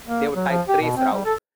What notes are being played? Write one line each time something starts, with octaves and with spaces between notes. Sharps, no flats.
A#3
F#3
F3
G4
B2
C4
G3
A4